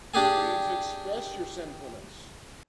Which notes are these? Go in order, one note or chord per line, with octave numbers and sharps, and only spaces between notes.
D4 G4 G#4 G#5